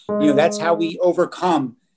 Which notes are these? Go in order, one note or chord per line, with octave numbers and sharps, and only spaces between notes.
G#3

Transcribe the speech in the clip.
you know, that's how we overcome,